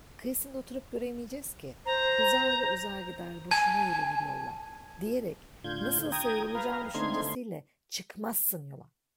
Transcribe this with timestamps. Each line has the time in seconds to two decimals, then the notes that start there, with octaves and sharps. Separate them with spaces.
1.86 C5 A#5
3.51 G#5 A5 G#6
5.64 A2 D3 F4 G6 G#6
6.12 G5 A#5 D#6 G#6
6.55 B4 F5 A#5
6.94 D3 A3 C4 D#4 C6 G#6